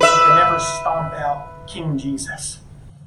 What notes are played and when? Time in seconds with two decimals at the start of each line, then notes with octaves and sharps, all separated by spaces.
0.01 B4 E5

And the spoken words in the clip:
He can never stomp out King Jesus.